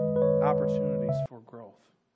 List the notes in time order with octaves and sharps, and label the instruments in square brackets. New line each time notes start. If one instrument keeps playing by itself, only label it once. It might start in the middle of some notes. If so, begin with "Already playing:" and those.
Already playing: [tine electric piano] D#3 G#3 B4 D#5
B4
D#3 C#5
G#3
C#3 E5